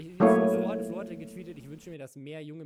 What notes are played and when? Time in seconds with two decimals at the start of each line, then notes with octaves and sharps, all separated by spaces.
0.20 F#3 A3 A#3 E4 C#5